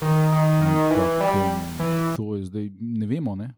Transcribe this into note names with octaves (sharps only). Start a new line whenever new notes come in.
D#3
D#3
D#3
E3
G3
E3